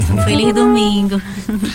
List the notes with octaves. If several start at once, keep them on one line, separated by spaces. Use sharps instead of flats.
E5
D4
G#4
G#4